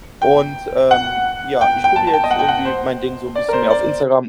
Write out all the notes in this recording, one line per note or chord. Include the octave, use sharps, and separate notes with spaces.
G5
F#5
G5
G5
A5
A5
G5
D#5
F#5
G5
F#5
C5
D5
A#4
C5
D5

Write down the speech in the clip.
Und ähm, ja, ich probiere jetzt irgendwie mein Ding so ein bisschen mehr auf Instagram